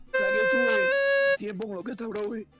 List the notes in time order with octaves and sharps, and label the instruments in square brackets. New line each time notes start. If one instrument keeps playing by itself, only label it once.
[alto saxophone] C5
C#5